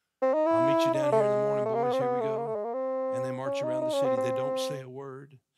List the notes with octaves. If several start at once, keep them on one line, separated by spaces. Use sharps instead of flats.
C4
D#4
E4
D#4
D4
A3
G#3
A3
A#3
B3
C4
B3
A3
A#3
A3
G#3
A#3
C4
C#4
D#4
D#4
C#4
C4
C4